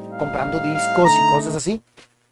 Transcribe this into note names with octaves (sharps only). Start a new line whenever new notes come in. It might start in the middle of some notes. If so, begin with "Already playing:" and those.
Already playing: A2 G3 C4 D#4
F5
F5
D3 A3 D#4 A#5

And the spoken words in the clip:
comprando discos y cosas así.